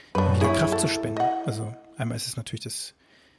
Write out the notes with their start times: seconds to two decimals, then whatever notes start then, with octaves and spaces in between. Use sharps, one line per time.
0.15 F#2 D4 B4
0.41 E4 G#4 C#5
0.72 A4
1.17 D#5 F#5